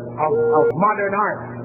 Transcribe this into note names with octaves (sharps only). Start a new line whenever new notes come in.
A4
A#4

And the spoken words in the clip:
of, of modern art,